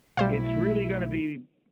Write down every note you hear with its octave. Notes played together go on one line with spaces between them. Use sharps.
B1 G3 A3 E4 C5 F5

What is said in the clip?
it's really going to be.